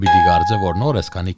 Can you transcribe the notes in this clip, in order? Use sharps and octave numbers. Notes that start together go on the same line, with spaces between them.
G#5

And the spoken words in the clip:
պիտի գարձե որ նոր ես քանի